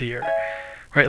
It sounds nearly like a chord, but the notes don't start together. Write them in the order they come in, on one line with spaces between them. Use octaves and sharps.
G#5 E5 C#5